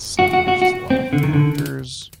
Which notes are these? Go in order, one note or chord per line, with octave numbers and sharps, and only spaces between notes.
F#4
F#4
F#4
F#4
C4
D3
D#3
D3